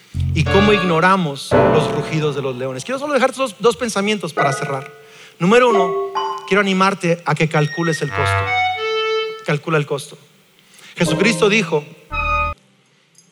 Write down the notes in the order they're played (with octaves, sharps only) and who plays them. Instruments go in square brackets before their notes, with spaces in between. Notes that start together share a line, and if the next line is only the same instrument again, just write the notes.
[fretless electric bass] F1
[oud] D3 [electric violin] C#5 D6
[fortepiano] B1 C3 A3 D4 B4
[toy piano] A4 C5 F5
G4 F5
A5 C6
[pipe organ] A#6
G2
F#5
A4
[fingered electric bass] E3 [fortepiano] D#4 C5
[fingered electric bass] D#1 [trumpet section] D4 D#6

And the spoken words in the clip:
y cómo ignoramos los rugidos de los leones. Quiero solo dejar dos, dos pensamientos para cerrar. Número uno, quiero animarte a que calcules el costo. Calcula el costo. Jesucristo dijo,